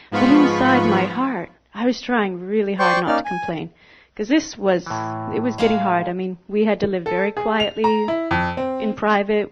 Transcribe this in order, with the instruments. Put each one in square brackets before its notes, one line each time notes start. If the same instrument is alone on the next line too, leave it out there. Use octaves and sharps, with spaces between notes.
[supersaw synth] G#2 F3 B3 F4 B5 C#6
[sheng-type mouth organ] C5 D5 G5 C6 C#6 G6
A#3 C#4 D#4 D5 F6
G#5
[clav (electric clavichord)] A2 E3
[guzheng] G#3 A#3 F5
[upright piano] A4
G#4
F7
A#5
E4
F2
C4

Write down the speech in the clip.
but inside my heart, I was trying really hard not to complain because this was it was getting hard. I mean, we had to live very quietly in private.